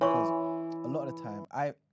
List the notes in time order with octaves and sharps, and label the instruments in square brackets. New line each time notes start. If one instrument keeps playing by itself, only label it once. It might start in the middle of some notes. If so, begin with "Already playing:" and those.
[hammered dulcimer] E3 [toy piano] C#5 C6 C#6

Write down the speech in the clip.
Because a lot of the time, I